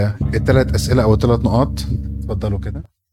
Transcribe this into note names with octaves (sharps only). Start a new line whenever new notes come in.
C#2 G2 A#2